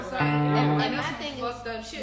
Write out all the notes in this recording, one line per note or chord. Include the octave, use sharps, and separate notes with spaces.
D3